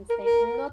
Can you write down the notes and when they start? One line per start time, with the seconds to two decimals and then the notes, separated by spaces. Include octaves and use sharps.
0.09 A#4
0.24 A#4